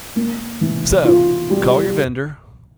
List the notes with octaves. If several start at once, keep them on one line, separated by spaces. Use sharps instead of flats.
A#3
E3
F4
G3